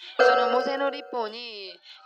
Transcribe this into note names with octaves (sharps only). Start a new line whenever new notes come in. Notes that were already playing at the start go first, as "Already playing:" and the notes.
A#4 B4 C#5 F#5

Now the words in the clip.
そのモセの立法に、